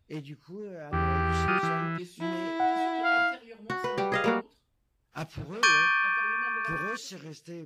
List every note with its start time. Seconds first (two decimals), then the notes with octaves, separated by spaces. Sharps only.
0.93 E2 G4
1.48 F#3 F4 D#6
1.63 E3
2.20 E4
2.60 F#5
3.04 F5
3.70 F#4
3.84 B4
3.98 G3 G4
4.12 G#4 D#5 F5
4.24 G3 A#3 F#4
5.63 C#6 D6 G6 A6 D7 D#7